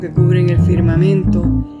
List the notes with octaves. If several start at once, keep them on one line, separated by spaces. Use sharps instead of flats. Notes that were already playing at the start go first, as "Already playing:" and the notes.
B2 D#3
F#2 E3 F#3
E1 A#2 F#3
D#3
A1 G#3
A1 C4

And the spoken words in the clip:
que cubren el firmamento.